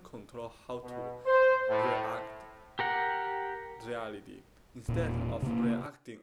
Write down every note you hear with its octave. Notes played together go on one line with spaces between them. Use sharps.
B2
C5
A2
G4 A#4 F#5
E1 A#2
C3 A#3